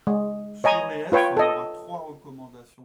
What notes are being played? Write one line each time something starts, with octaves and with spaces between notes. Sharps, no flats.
G#3
C#5 D#5 G#5 A#5
F4 B4 C#5 G5
A4 D#5